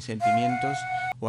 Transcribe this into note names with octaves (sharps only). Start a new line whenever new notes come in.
F5
F#5